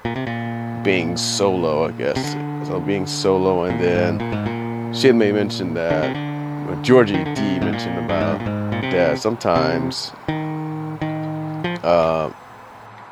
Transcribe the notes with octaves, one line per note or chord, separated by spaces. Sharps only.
A#2
C3
A#2
C3
D3
A#2
G#2
A#2
G#2
A#2
D3
C3
D3
D#3
D3
C3
G#2
A#2
G2
G#2
G2
A#2
G#2
A#2
C3
C3
D#3
D#3
F3